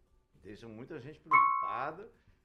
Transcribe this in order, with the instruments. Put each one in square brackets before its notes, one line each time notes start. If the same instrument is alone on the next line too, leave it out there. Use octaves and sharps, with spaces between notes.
[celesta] C6 C#6 E6 C#7